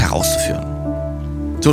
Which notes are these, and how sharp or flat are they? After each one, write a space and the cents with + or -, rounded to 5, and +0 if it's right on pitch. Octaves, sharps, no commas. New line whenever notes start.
E5 -10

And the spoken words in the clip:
herauszuführen. So,